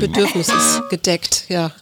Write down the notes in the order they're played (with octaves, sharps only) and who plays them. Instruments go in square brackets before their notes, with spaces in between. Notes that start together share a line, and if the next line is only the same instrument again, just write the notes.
[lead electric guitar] A#3 D#4 [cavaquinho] C#5 D6 D#6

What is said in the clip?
Bedürfnis ist gedeckt, ja.